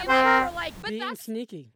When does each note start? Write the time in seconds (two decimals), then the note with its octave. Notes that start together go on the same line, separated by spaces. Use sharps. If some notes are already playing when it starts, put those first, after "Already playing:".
0.08 C4 C5
0.25 A#4